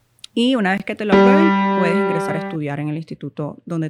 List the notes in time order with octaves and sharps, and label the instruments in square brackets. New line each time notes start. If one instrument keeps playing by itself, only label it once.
[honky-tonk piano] G3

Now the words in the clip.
y una vez que te lo aprueben, puedes ingresar a estudiar en el instituto donde